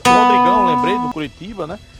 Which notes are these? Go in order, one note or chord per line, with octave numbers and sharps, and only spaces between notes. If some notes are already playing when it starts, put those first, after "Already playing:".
B3